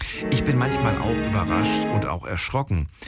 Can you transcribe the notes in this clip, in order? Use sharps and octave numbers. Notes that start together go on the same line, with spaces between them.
D#3 F#3 A3
C2 C3 F#3 C#4 G#4
D#3 A3 D#4
D#3 A3 C4 D#4 G#4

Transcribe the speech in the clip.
Ich bin manchmal auch überrascht und auch erschrocken,